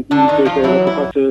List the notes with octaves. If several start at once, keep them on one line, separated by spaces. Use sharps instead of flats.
D3 D4
D#3 D#4
F3 F4
E3 F#3 E4
E4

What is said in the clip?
tőzsdei adatokat